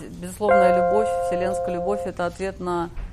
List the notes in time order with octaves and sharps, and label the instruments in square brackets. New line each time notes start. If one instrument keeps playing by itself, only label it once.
[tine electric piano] C5 F5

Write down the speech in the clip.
безусловная любовь, вселенская любовь– это ответ на